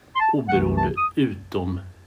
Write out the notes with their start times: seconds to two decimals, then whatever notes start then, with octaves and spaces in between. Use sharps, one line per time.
0.16 C6
0.20 A5
0.48 C2 C3 E3 A3 F#5
0.77 A5
0.96 D#6